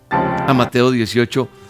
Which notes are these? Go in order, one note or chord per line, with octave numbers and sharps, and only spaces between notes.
F1 D#2 C#3 F3 G#3 A5 A6